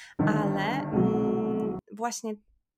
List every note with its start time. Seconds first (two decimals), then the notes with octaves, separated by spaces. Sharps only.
0.19 G1 G2 D#3
0.92 C2 B2 F#3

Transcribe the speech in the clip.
ale mm, właśnie